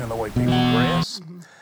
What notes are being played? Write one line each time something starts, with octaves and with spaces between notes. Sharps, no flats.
B2
E3 F#5